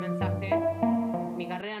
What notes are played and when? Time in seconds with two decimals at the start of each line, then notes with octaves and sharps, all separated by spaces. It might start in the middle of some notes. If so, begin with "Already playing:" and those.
Already playing: F3 D5
0.21 G2
0.52 E4
0.83 A#3
1.14 F3